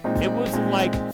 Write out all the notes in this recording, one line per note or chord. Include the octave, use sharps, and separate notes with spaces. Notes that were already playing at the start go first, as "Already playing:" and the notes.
A#2 G#3 C4 D#4
A#2 G#3 C4 D#4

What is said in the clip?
It was like